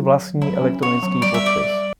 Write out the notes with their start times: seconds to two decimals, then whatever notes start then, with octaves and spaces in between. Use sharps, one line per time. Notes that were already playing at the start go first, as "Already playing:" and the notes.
Already playing: F#3
0.42 F#3 E4
0.62 C#4
0.83 B3 C#5
1.03 F#3
1.21 G3 D5
1.34 E5
1.46 D5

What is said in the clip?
vlastní elektronický podpis.